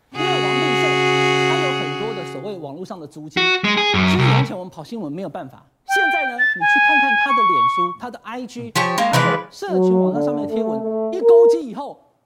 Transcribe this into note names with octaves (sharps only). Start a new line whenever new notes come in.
C#3 F#4 G#4
F#4
G#3
G#4
F#2
C2
G5
A6
G#5
C#6
F3 G4 C#5 G#5
G#3 A#3
E3 F3 G#3 B4
F#3
D3
A3
A3
A#4